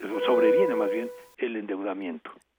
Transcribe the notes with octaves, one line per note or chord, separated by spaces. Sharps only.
B4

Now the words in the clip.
sobreviene más bien el endeudamiento.